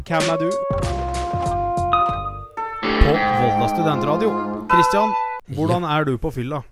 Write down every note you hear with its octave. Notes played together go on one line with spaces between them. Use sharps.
C#5
F4
D#6
A4
A2 D3 G4
G#2 G5
F4
B4 E5 A5